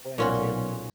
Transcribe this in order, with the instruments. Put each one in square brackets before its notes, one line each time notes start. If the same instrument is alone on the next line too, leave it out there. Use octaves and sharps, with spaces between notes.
[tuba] B1 [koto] A#2 C#4 F#4 [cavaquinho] C6 C#6